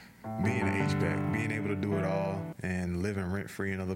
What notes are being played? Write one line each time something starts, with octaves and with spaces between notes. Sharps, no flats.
A2
G2
G2
D3
E3